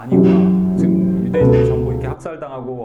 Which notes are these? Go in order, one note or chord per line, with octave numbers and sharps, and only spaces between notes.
F#2 E3 G4
F#2 E3
B4
C#2 B2 A4